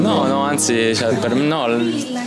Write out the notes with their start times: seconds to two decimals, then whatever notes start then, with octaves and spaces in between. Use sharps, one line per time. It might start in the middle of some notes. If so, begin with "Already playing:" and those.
Already playing: G#2 F3 A#3 D#4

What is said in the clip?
no no anzi cioè, per, no,